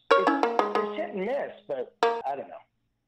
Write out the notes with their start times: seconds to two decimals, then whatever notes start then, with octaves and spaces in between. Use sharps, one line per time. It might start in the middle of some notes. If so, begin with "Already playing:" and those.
0.11 A#4 C#5
0.27 C#4 E4
0.43 A#3
0.59 G#3
0.75 G#3
2.03 A#3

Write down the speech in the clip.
it's there's hit and miss. But I don't know.